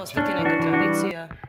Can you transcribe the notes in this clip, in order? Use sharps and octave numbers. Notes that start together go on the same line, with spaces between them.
C#4 D4
E3
D4 F#4
E3
D4 F#4
G3